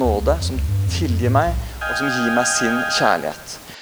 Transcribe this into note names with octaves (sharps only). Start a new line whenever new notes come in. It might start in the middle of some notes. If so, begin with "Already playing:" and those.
D#2
D2
F2
C#2
G2
F2
F2
A2
B1
D#5 F5 G5 G#5